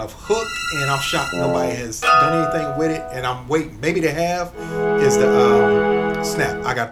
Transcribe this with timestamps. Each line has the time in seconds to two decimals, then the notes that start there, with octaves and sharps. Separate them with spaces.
0.21 E6 F6 B6
1.32 F2
2.02 B3 E5 D#6 F6
4.55 E3 G#3 E4 G#4 F#5